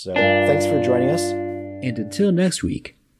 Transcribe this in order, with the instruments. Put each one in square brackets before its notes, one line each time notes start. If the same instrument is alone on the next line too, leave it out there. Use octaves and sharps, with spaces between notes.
[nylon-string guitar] G2 A#4 G#5 [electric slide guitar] D4 [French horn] F4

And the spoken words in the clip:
So thanks for joining us. And until next week,